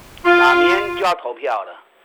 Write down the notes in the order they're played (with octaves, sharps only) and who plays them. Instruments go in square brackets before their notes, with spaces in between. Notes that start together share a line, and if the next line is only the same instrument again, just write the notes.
[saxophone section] F4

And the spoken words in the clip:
那明天就要投票了。